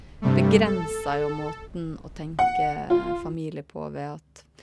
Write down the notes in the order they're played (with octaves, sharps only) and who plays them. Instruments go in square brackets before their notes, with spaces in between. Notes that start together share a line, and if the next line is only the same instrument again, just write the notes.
[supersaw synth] G2 C3 G3 A3
A4
[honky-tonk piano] F#5
F4